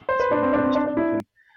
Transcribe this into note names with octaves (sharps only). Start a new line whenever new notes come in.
C5
B4
D4
C4
D4
C4
D4
D4
E4